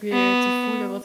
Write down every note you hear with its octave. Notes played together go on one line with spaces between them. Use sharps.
B3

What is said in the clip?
weer te voelen wat